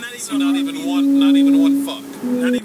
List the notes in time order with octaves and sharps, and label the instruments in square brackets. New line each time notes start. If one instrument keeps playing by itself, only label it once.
[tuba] C#4
C#4
B3